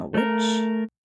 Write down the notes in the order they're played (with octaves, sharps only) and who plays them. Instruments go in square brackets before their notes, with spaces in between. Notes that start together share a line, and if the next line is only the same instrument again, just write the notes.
[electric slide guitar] A3 A#4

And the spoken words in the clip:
a witch.